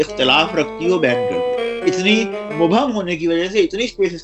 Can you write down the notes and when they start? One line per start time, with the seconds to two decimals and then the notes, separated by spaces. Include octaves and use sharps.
0.08 G#3
0.46 A3
0.83 A#3
1.07 B3
1.32 B3
1.57 A#3
1.81 F#3
2.07 G3
2.32 G#3
2.50 A3